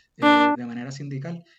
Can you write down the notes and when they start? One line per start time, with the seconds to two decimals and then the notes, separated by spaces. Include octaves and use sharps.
0.23 D4